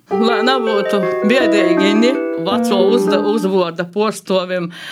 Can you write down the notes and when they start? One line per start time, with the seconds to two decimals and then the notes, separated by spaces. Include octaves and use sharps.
0.11 G4 A4
0.30 A4
0.48 A4
0.67 C5
0.85 D#5
1.03 F#4
1.22 B4
1.40 E4 D#5
1.58 F#4
1.77 D4
1.95 G4
2.15 B4
2.33 B4
2.51 A#3 B4
2.70 G4
2.79 G3
2.88 D4
3.07 G#3 D4